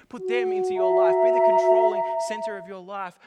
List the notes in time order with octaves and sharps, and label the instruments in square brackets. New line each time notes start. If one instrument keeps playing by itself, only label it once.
[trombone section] F#4
[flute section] E5 A#5